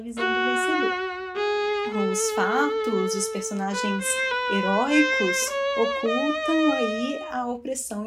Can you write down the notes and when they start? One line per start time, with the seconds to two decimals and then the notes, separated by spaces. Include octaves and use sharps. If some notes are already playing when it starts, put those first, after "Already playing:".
0.17 F#4
1.36 G#4
1.95 A4
3.72 B4
4.01 C5
4.31 B4
4.90 C5
5.49 C#5
6.08 D#5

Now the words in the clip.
visão do vencedor. Os fatos, os personagens heróicos ocultam aí a opressão